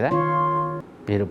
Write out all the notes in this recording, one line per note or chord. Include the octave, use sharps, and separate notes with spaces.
D#3 F4 C#5 C6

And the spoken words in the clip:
da. Pero